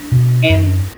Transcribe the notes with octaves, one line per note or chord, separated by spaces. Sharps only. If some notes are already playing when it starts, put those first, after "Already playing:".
Already playing: D4
B2
F#2